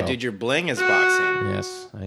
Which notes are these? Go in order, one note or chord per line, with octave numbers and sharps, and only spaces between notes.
F#4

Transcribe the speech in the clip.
so- dude, your bling is boxing. Yes, I